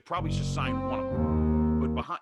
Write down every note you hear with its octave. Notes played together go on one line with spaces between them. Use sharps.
F#1
C4
D#2